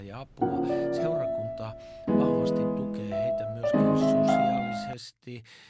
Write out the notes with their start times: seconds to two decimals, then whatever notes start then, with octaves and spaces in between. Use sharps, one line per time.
0.41 C#3 F3 A#3 F#5
0.69 D5
0.97 E5
2.07 E3 G#3 B3
3.11 E5
3.63 D5
3.73 D#3 G#3 C4 D#5
4.01 E5
4.28 F5